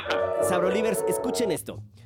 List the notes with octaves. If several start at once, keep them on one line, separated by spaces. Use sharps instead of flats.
F#2 D5
E5
D3 F#3 C#4 E4 D5
D5
F#2 B4
D3 F#3 C#4 E4 A4
F#2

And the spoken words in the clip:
Sabrolivers, escuchen esto.